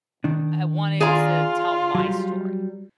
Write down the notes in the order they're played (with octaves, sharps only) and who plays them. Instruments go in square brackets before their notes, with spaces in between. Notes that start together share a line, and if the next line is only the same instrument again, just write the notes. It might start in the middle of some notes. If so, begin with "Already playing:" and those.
[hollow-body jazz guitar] D#3 D4
[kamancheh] F4 [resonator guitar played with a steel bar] G#4 D5 A#5
[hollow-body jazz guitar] F#3 G3